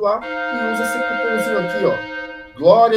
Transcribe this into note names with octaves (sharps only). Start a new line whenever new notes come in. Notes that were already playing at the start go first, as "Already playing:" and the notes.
D#4 C5 F5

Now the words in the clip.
lá e usa esse cupomzinho aqui, ó. Glória